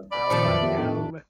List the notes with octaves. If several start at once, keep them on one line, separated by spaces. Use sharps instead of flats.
D5 B5
A#2 D#3 F3 C5 A5 C#7
F2 F#3 B4 E5
B3 G4
A2 D4 D#4 A4